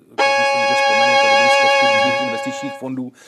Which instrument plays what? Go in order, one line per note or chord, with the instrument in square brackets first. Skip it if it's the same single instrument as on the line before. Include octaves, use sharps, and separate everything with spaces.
[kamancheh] C#5 G#5